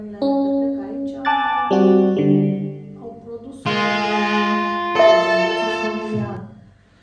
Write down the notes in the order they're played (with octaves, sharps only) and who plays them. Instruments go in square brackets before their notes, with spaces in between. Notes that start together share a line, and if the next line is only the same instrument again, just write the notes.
[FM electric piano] C#4
G#5 A5 D6 F#6 A6
G3 C4 F#4
D3 G3
[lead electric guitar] G#3 [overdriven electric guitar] F4
[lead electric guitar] A4 [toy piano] A#4 E5